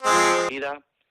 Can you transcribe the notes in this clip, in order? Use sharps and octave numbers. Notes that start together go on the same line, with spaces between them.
F3 G#3 C4